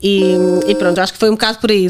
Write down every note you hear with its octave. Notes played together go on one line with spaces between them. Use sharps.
D#4 C5